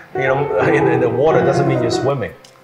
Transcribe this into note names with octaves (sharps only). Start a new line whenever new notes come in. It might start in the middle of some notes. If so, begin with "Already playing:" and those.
F#4
G#4
A4
A4
C3 E3 G4
A4
G#4
G4
C3 F3 F#4
F4
F4
E4
D#4
E4
F#4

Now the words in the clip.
you know, in, in the water doesn't mean you're swimming,